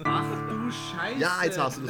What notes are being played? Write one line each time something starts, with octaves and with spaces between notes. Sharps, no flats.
A2 D3 D6 B6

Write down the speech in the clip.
Ach du Scheiße! Ja, jetzt hast du das.